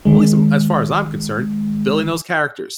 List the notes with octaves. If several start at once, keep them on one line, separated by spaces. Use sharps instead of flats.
D#3 G#3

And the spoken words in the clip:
at least as far as I'm concerned, building those characters.